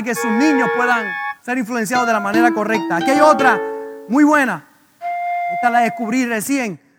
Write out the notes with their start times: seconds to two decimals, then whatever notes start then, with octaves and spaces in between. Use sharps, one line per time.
0.15 A#4 G#5 C#6 A6
1.95 F5
2.34 E4
2.74 A#5
3.01 G5
3.16 C#4
3.39 A4
5.02 F5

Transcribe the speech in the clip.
que sus niños puedan ser influenciados de la manera correcta. Aquí hay otra muy buena. Esta la descubrí recién.